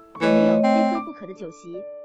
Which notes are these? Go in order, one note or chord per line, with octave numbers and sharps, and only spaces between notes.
E3 A3 C#5 D#5
C4